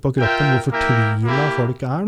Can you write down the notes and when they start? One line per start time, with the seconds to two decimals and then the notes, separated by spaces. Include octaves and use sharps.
0.19 F4 A#4 E5 G5
0.71 A#3 E4 A#4 E5 G5
1.24 A#3 E4 G4